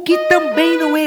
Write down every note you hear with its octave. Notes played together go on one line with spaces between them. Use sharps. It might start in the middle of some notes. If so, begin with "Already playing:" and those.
D#5
B4